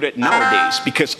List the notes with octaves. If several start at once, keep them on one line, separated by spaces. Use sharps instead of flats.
B2
A#3
C4